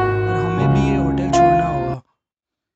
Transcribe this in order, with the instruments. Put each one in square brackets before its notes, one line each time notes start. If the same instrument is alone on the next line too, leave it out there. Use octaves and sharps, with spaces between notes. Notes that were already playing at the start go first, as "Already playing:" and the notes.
Already playing: [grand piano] G#1 F#4
C#2 C#3
F4